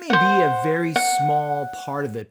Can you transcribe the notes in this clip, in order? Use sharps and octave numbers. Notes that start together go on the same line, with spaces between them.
C5 F#5
F#5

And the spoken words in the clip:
may be a very small part of it,